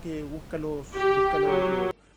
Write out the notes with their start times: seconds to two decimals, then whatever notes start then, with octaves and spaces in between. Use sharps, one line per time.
0.96 G4
1.46 F#3